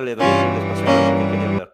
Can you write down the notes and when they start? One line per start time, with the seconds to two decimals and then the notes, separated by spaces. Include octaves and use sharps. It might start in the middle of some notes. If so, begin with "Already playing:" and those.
0.19 G2 E3 G3 C#4 F4
0.86 A#3 C#4